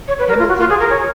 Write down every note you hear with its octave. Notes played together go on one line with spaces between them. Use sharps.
C#5
B4
A#4
F4
F#4
F4
G#4
A#4
C#5